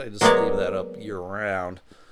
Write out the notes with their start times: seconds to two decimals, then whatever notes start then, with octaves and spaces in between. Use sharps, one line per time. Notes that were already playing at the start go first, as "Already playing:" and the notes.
0.21 F#3 G#3 A#3 B3 C#5 D5